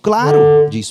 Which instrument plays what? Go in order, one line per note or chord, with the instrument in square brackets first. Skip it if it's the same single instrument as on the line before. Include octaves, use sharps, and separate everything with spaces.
[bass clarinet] D3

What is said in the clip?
Claro, diz